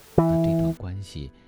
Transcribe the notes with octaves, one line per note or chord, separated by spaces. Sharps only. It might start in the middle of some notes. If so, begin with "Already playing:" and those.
E3